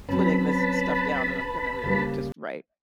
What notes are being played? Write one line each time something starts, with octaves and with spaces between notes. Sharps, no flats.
F#3 C4 C#4 B4 A5 B5
C#3 G3 A#3